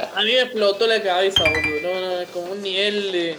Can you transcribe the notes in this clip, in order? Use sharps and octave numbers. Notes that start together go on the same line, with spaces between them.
G7
D7
B6
D7